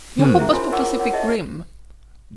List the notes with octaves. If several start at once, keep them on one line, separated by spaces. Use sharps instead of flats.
G4 A#4 C5
C#4 E4 G#4 E5
E4 F4 C#5 G#5 B5 C6
A#4 C#5 F#5 C#6 D6 E6
C#5 F#5
G#4 D#5 E5 A5